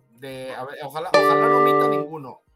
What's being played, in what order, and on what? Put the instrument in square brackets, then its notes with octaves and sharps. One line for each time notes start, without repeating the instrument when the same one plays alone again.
[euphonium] D3 [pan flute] G4 [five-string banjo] D5